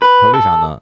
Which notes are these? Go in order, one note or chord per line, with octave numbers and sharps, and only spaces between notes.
B4
A4